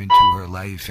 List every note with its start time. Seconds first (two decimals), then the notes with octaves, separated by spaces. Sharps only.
0.10 B5